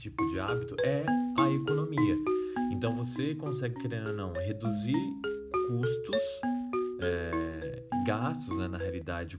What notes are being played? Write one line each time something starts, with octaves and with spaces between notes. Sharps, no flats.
E4
G#4
B4
B3
E4
G#4
D#4
F#4
B3
B3
D#4
F#4
C#4
G#4
C#5
G#3
C#4
G#4
F#4
A4
C#5
B3
F#4
A4
E4
B4
B3
B3
E4
B4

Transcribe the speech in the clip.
tipo de hábito é a economia. Então você consegue, querendo ou não, reduzir custos, é, gastos, né, na realidade,